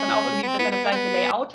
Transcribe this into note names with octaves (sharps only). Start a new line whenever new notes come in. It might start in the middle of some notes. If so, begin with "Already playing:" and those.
Already playing: C#4
B3
C4
B3
B3
A#3
C4
B3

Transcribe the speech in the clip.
dann auch irgendwie immer das gleiche Layout